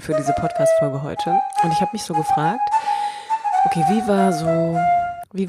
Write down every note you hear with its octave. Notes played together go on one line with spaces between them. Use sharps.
D#5
F5
F5
E5
G#5
G5
G#5
G#5
G5
G#5
A5
G#5
A5
G#5
F#5
G5
G5
F#5
F5
E5
F5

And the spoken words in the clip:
für diese Podcast-Folge heute. Und ich habe mich so gefragt, Okay, wie war so, wie